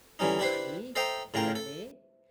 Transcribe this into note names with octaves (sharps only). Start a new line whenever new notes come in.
D3 E3 G3 C#4 D#4
D4 E4 G4 B4 C5
A4 C5 D#5 E5 G5 A#5
A2 C#3 F4 A#4 G5
A4